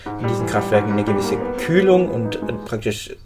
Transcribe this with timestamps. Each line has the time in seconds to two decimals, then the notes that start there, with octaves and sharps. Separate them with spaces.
0.06 G#2
0.24 G3
0.40 E3
0.57 G3
0.74 G#2
0.90 G#2
1.07 G3
1.24 A#3
1.41 B3
1.58 B3
1.74 B3
1.91 E3
2.08 B3
2.25 D#4
2.42 G#3